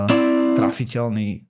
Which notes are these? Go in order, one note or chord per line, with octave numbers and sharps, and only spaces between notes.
C4 E4 D5